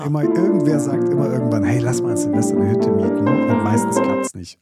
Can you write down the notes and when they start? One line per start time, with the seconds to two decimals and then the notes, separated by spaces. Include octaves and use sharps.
0.23 A3 F4
0.31 E4
0.38 F4
0.47 D4
0.70 A#2
0.93 F3
1.17 A3
1.40 D4
1.63 A#2
1.87 F3
2.09 D4
2.33 A2 G3 G4
2.56 A2 G3 G4
2.75 G4
2.79 G3 A3 A4
3.02 A#3 D4 A#4
3.26 A2 C4 C5
3.49 A2 A#3 A#4
3.72 G3 A#3 A#4
3.96 C4 C5